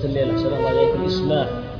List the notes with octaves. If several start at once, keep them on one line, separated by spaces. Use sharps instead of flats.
E4
A#4
F#3
B3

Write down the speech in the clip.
الليل؟ أحسن الله إليك. الإسماع.